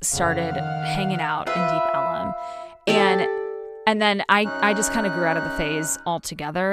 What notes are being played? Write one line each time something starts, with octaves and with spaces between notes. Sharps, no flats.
F2 C#3 F5 F#5
D#3
F4 B4 E5
G4 A4 D5
F#2 C#4 D#4 F#6